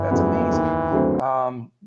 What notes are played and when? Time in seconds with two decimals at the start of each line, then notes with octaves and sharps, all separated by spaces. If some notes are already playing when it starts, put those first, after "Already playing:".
Already playing: G1 E3
0.11 F2 C#3 F#3 B3
0.52 D#2
0.91 D3 F#3 A3 C4